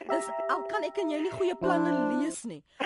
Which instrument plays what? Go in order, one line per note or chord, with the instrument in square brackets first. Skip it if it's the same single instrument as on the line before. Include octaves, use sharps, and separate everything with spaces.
[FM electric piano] G4 E5 A#5
[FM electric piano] F3 E4 C5 [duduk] D4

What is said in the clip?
Dis al kan ek en jy nie goeie planne lees nie.